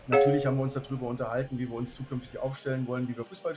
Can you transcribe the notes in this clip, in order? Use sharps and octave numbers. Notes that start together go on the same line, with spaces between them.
G#4 C#5 F5 F#5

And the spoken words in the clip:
Natürlich haben wir uns darüber unterhalten, wie wir uns zukünftig aufstellen wollen, wie wir Fußball